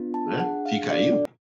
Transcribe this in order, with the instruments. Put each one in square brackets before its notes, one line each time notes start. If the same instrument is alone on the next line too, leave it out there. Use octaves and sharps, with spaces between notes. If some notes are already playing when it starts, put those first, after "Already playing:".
Already playing: [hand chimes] B3 D4 F4
A5
D4 G#4 F#5
F5
D4 F#4 A4 D5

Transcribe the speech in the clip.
né? Fica aí, o